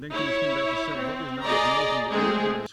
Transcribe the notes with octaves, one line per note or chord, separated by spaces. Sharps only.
E4 C#5
C4
G#4 D5 D#5 A#5
G#3 A3 C4 G#4